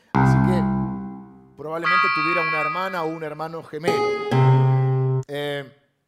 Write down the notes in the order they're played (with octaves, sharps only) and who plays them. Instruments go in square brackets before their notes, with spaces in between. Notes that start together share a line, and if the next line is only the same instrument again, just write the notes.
[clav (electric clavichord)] C2
[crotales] C#6 D#6 F6 G#6 B6 D7
[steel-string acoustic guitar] G#4
C3